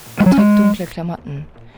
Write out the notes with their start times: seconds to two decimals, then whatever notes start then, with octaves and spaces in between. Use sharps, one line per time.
0.20 G#3
0.26 F#3
0.32 C#4
0.37 G#3